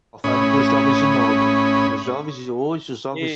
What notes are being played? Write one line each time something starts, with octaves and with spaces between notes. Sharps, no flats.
A2 C#4 C#5 B5 D#6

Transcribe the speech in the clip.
Falando dos jovens de novo. Os jovens de hoje, os jovens Isso.